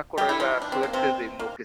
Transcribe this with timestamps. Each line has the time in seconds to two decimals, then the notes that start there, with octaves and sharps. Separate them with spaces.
0.18 G3 G4
0.29 E4
0.40 F3 F4
0.62 D4
0.72 C4
0.83 A#3
0.93 C3 C4
1.39 A#3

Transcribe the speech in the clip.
a correr la suerte de lo que